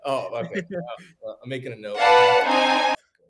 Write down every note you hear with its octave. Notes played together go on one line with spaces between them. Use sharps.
B4 D5 F5 F#5 A5
C4 D4 D#4 G#5